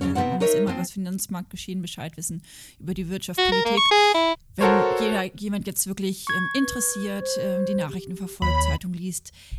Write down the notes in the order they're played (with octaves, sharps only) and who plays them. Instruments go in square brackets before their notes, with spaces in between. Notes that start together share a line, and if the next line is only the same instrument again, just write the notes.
[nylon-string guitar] F2 A#2 C#3 C#4
C3 D#3 B3 C4 F#5
D#4 A#4 C#5 D#5 E5
F3 C4
[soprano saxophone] F#4
A#4
A#3
C#6
G#4
E4
[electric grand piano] F#4 A4 A#4 C5 C#5
[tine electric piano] C#6 G#6
[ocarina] B4
C5
G4
[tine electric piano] D#2 [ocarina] C#5 [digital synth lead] B5